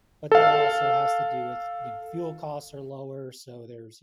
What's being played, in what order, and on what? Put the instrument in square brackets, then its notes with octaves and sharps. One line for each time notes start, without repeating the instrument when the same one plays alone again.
[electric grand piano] A4 F5